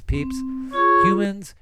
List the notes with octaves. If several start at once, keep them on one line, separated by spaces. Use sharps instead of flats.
C4
F4 G#4 C#5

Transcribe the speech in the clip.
peeps, humans,